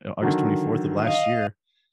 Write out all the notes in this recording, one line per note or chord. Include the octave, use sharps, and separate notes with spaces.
D3 D#3 F#3
D#5 F5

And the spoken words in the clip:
Uh, august 24th of last year.